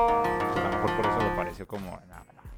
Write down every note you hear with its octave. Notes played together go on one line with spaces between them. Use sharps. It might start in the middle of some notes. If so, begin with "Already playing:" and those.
Already playing: A#3
G#2
F3
G#2
F3
G#2
F3
G#2
F3